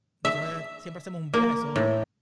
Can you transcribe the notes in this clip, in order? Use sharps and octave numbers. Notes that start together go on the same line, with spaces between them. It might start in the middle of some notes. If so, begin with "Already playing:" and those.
E5
A#3
A2